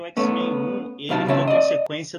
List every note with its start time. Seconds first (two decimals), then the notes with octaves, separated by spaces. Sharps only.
0.17 A3 B3 C#4
1.09 B1 C3 F5 A5
1.28 C#3 C#4 E5 A5
1.48 D5 D#5